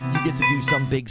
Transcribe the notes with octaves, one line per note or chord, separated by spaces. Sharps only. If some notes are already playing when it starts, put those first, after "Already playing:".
Already playing: C3 E3 B3
G4
B4
B4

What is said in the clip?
you get to do some big,